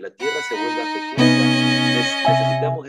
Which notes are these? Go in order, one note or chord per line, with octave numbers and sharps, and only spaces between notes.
F#5 B5
D#4
C3 B3 C#4 D#4 D#5
C3 E5 G#5